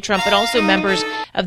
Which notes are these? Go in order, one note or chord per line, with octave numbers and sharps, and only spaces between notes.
F5 A#5
D#4
A4